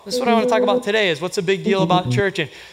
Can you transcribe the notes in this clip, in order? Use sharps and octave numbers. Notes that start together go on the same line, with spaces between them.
B3
A3
B3
A3
E3
E3
B2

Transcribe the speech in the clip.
This is what I want to talk about today is what's the big deal about church and